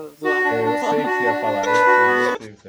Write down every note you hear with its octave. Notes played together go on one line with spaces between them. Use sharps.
F#4
D4
D4
D4
F#4
D4
D4
B4
F#4
B3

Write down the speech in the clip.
zoada. É, eu sei o que você ia falar, eu sei, eu sei o que você